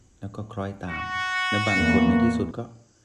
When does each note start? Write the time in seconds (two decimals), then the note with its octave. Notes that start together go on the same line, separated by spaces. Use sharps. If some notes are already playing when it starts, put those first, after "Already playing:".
0.88 F#4
1.77 E2 A#3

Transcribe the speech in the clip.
แล้วก็คล้อยตามแล้วบางคนในที่สุดก็